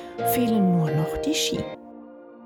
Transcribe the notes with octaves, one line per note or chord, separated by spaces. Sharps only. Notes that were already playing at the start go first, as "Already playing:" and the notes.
Already playing: F4
A#2 F3 A#3
D#2 D#3 A#3 G4
D#3 G3 A#3 C5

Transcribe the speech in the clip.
fehlen nur noch die Ski.